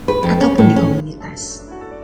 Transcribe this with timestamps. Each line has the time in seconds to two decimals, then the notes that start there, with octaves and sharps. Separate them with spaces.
0.08 B4
0.23 F2
0.41 C#4
0.58 A2
0.76 C#4